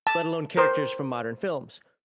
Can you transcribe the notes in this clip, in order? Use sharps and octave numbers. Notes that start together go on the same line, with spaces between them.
A5
A#4 C5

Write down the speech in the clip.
let alone characters from modern films.